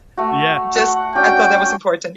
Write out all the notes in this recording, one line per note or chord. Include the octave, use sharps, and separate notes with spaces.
A3 F#4
F#4 F#5
C#4 D4 F#4 G5